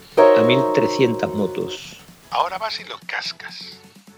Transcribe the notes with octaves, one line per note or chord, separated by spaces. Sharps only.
D#4 F#4 A#4 C5 C#5 E5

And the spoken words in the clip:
a 1300 motos. Ahora vas y los cascas.